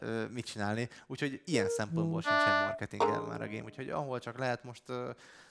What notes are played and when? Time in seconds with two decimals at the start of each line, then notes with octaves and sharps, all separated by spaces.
1.52 A#4
1.89 E3
2.26 D4 E5
3.00 D3 G#3 A#4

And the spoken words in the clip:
uh, mit csinálni. Úgyhogy ilyen szempontból sincsen marketingel már a game. Úgyhogy ahol csak lehet most uh,